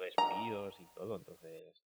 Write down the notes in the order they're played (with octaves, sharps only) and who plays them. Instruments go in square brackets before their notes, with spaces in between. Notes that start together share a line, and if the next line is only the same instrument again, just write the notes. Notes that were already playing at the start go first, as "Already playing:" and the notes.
[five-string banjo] A#5